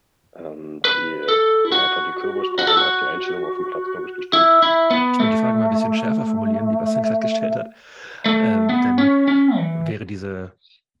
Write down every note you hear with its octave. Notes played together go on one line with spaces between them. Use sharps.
B4
A4
E4
F#4
F#4
A4
F#4
E4
E4
B3
A3
A3
B3
C#4
C#4
E3